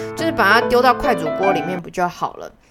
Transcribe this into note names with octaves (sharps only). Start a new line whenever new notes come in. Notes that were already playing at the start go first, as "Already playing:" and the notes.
Already playing: A2 A4
A2
A4
A3 B4
C5
C4 D5
E5
G5
D3 F#5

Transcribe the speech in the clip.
就是把它丢到快煮锅里面不就好了？